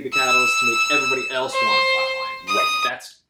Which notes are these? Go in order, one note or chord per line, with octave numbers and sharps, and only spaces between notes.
E6
C5
D#6